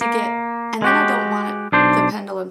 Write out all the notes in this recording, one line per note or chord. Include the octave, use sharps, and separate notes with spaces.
A#3
G#3 F#4 G4
B1 D4 C5